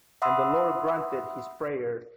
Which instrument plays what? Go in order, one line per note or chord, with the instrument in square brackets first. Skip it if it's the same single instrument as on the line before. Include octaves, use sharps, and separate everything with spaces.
[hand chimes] E5 F#5 B5 C6 D#6 E6